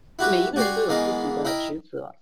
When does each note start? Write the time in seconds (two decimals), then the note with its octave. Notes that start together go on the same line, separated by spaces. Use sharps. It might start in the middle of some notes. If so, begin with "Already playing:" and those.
0.19 E4 F#4 G4 B4
0.56 F#4 G4 D5 G#5 C6
0.89 E3 G#3 A#3 B3 A#4
1.45 E4 A#4 D#5 G5